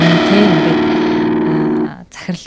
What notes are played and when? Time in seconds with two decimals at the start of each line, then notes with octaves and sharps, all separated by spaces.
0.01 A#3 D#4 F4 F#4 D#5 E5